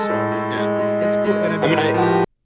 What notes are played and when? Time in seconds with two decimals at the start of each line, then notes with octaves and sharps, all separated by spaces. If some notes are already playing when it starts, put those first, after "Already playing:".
Already playing: G#3 A4
0.09 A2
0.32 A2
0.55 G#3
0.79 G#3
1.01 G#3
1.25 G#3
1.47 G#3
1.63 B4
1.70 A2 A#4
1.94 F3 F#4
2.02 G4